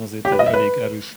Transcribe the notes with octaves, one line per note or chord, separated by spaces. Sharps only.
G4
B4
D#5
E5
B4